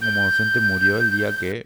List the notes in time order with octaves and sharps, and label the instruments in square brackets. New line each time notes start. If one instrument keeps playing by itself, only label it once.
[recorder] G6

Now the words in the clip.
como docente murió el día que